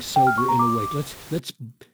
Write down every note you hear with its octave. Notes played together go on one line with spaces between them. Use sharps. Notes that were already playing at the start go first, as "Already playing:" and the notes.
G5
F6
C#6
A#5
D6